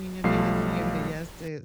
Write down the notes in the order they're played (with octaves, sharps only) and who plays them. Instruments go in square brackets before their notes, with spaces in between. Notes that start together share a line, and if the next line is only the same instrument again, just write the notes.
[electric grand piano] B1 F3 G3 A3 F5 C7